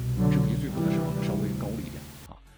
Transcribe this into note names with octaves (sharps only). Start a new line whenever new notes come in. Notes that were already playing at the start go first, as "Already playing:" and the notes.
Already playing: C2 B2
D3 F#3
D2 C3 E3 G3